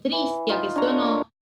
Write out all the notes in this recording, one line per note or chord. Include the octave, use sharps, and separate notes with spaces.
E3
D#4 F4
D3 D4 C#5 A#5
A#4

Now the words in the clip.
Tristia che sono